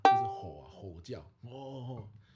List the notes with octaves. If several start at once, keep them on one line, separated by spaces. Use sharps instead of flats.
G4